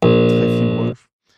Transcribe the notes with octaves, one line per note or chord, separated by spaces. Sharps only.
A#1